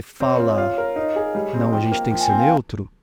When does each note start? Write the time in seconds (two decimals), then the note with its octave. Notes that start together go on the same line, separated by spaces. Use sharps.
0.20 C4 C#5
0.40 F4
0.58 F4
0.78 A#4
0.96 D#4 D#5
1.16 G#4
1.35 G3
1.54 C4
1.72 F3 G5
1.91 A#3
2.11 F3 G5
2.20 G#5
2.29 C4 G5
2.39 F5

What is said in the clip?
fala, não, a gente tem que ser neutro,